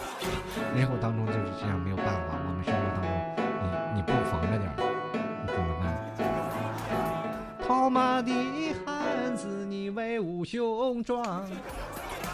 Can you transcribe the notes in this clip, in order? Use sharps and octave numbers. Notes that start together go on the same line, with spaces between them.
F#3
A3 C#4 A4
F#3
A3 C#4 A4
C#3
F#3 A3 F#4 C#5
C#3
F#3 A3 F#4 C#5
E3
A3 F#4 B4
E3
A3 F#4 B4
A3
F#4 B4
A3
F#4 B4
A2
E3 A3 F#4
A2
E3 A3 F#4
A3
F#4 B4
A3
F#4 B4
F#3
C#4 E4 B4